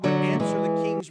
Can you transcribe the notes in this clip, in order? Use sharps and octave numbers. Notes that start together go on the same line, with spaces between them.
D3 F#3
A3
E3 G#3